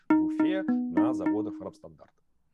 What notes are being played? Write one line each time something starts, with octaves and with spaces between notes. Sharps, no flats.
D#4
D#4
B3
D#4
D#4